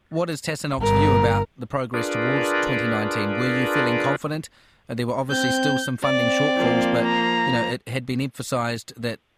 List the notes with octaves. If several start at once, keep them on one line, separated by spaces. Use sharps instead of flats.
G1 A#4
D4 F4 G#4 A#4 B4 D5
C4 G6
C4 D5
F3 A#3
A#5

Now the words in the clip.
What is Tasanoc's view about the progress towards 2019? Were you feeling confident? Uh, there were obviously still some funding shortfalls, but you know it had been emphasised that